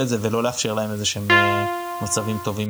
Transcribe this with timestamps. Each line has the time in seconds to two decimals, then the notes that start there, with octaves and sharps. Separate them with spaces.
1.30 F4